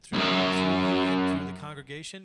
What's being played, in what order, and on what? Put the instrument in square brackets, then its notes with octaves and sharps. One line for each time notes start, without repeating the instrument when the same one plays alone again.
[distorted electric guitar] B1 F#2